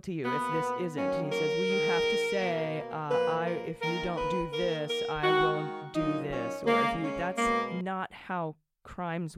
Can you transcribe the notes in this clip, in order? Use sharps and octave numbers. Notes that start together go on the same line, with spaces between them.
B2 A#3 B3
D#3 F#3 A#3 C#4
A#4
D#3 G#3
B2 A#3
A#2 F3 A#3 B4
A#4
D#3 A#3 A#4
B4
D#3 A#3 A#4
A#4
D#3 G#3 F#4
A#2 F#3 A#3 D#4
C#4
C#3 G#3 A#3
C#4
B2 G#3 A#3